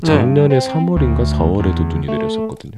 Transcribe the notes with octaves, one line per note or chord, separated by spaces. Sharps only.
G2
C4
D2
E2
A3